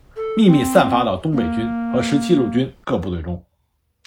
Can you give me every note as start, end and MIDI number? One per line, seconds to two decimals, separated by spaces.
0.16 0.40 69
0.47 1.03 60
1.33 2.58 58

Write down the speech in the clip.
秘密散发到东北军和十七路军各部队中。